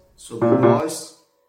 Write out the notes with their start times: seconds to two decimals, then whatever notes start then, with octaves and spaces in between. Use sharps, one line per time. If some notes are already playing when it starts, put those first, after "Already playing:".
0.41 A#2
0.52 C3
0.63 A#2